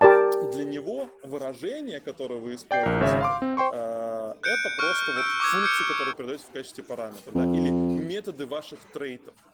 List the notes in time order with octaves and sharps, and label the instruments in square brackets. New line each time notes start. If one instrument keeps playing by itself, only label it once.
[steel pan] G4 A#4 D5 A5
[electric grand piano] D5 G5 G6 C7
A#1 A#4
G#1 C#3 C#5 E5
F5 C6 D6
C4
C5 G5 C6 C#6
[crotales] F#6 G6 C#7 D7
C#6 F6 F#6 D7
E6 G6 D7
C#6 D6 E6 G#6
F6 G6 C#7
[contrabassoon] F2